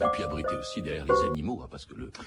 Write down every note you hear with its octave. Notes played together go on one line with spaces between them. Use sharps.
C5 D5 F5 F#5 D6
C5 D#5 D#6
F#4 G4 B4 C5 F#5 C#6